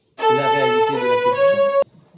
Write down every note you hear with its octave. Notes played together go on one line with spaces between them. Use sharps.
A4
B4
C#5